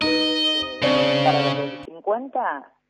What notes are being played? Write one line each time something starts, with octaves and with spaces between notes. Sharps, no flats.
D#4 B4 D#5
C#3 C4 D4 D5